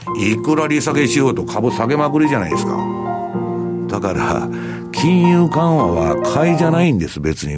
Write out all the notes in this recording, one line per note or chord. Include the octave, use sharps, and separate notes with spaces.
A#2 F3 C6
A#2 F3
A#2 G3 A#5
G5
A#5
A#2 G3 C6
A#5
F5
A#2 F3
A#2 F3
A#2 F3 A#5
A#5
A#5
A#2 F3 C6
C5
D#5
F5
G5
C3 G3 A#5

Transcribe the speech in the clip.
いくら利下げしようと株下げまくりじゃないですか。だから、金融緩和は買いじゃないんです、別に。